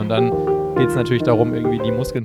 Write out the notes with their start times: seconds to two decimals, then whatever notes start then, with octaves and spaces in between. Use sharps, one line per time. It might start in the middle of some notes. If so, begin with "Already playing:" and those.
Already playing: F3
0.17 G4
0.32 D#2
0.47 G4
0.76 D#2 F4
1.20 D#3
1.65 D2 G4
1.80 C5
1.87 B4